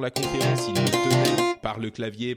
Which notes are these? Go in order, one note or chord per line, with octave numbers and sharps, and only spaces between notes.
G4
D2 F4
C3 D#3 G3
D2
C3 D#3 G3
D#4
D2 F4
C3 D#3 G3 D4
D2 D#4
F4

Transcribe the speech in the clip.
la conférence, il le tenait par le clavier,